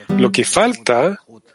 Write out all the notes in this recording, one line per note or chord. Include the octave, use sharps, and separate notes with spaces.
G3 B3